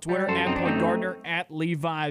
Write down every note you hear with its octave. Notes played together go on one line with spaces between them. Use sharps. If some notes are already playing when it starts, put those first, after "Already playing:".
G3
F#2 A4 C5
F#2 C4 D#4
D4
A3 C4 D#4